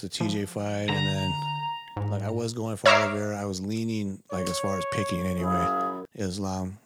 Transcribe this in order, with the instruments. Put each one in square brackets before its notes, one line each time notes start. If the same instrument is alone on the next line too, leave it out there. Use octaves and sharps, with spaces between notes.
[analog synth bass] F3
[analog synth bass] D3 [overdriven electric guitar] A#5
[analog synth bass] G#2
[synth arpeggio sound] C#5 E5 A#5 D6 F6 C7
[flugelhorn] C#5
[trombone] F#2 [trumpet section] E4 F4 G#4